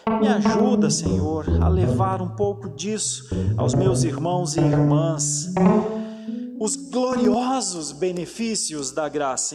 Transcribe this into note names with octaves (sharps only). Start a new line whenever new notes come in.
A3
G#3
A3
G#3
A3
G#3
A3
G#3
D3
E3
F#2
E2
G#2
B2
A2
B2
C#3
B2
F#2
A2
B2
C#3
B2
C#3
D3
D3
D3
F#3
F#3
G#3
A3
B3
C#4
B3
B3